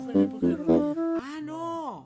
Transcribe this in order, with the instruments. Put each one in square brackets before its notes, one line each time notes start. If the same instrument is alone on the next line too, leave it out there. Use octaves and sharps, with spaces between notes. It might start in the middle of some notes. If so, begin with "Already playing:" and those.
Already playing: [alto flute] C4
[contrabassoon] G2
[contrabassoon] F2 [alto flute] D4
[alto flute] E4
D4
E4
[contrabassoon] E2
[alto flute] D4
E4